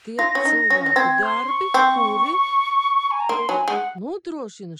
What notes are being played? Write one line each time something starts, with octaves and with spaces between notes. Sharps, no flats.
F4 A#6
C#4
D#4
C#4
C#4
C4 G#6
C6
C#6
C4
G#5
A#5
A#3 C6
F#3 G#5
G#3 F#5